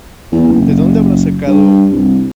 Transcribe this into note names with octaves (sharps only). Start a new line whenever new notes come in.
E2
F#1
G2
C2